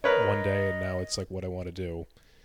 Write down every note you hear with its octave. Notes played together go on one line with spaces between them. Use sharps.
A#4 B4 C#5 D#5